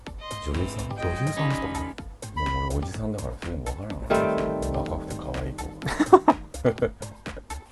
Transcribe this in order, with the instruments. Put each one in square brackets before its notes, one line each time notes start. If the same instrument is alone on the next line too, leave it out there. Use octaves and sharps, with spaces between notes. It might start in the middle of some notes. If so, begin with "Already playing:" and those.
[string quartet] D#5 C6
G#2 E3 C4
[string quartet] F#3 G#3 [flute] D#5 [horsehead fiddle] G5
[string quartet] D3 F3 [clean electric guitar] C#4 D#4 G4 [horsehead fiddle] B5
[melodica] B5
[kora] D#3 G3 A3 C4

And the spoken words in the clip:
女優さん？女優さんですかね。もう俺おじさんだからそういうの分からなくなってきてる。ね若くて可愛い子が